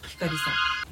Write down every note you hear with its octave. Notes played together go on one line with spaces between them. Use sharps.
C6 D#6 F6 F#6 G#6